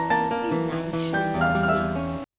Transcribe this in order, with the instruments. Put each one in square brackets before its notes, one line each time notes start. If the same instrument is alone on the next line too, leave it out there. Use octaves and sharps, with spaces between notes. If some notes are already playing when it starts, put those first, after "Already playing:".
Already playing: [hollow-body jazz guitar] E3 [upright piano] A5 A#5 A#6
[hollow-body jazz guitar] A#3 [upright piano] A5 A6
[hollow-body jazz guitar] A#3
E3
E3
E3
[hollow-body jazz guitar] G3 [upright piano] G5 G6
[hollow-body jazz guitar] E2
[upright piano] F5 F6
[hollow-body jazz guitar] G3
[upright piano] F6
E5 E6
[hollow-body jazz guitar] E2
C#4